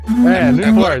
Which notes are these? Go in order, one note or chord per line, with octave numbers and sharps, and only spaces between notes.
A3
B3
B3
A3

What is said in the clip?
É, não Agora importa.